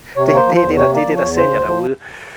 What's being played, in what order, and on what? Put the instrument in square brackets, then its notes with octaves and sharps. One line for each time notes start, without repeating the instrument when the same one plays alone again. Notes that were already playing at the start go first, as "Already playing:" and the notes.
[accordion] C3 C#5
C#5
A#3 C5
F3
C5
E2
C3 C#5
A#3 D5
F3
E2 C#5
C#3 C5
D2
F3